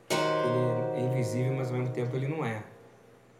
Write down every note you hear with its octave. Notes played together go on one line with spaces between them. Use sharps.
D#3 F#3 F#4 G4 C5